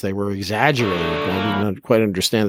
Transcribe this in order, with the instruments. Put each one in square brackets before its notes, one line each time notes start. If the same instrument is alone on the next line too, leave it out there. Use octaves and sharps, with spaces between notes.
[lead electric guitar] A2 D4 [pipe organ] F#3 F#4 C#6 [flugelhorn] A3
[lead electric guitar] E3 [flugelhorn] A#3